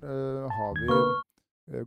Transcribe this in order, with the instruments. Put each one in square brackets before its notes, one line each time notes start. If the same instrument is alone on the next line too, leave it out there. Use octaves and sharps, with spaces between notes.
[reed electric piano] A5
D#2 G#6
[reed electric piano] D3 A#3 B4 [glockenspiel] C#6 F6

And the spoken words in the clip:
eh, har vi eh,